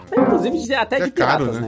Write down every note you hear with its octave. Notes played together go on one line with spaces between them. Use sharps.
G3 A#3 C4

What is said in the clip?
inclusive de- até É de caro, piratas, né?